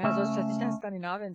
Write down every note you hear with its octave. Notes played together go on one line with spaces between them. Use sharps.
C#3 A3 C#4 E5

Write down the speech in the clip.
Ja, sollst du vielleicht nicht nach Skandinavien